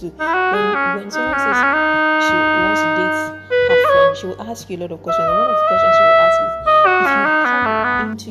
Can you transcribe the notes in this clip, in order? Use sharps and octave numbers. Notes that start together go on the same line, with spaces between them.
D#4
E4
F#4
G#4
C#4
D#4
C#4
B3
C#4
D#4
B4
B4
D#5
C#5
E5
D#5
D#5
E5
D#5
F#4
C#4
D#4
B3
A3
B3